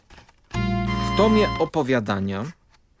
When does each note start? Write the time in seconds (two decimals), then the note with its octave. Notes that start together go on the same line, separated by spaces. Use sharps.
0.54 A#1 A2 G3 F4
0.87 C#3 F4 C6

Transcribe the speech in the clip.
w tomie opowiadania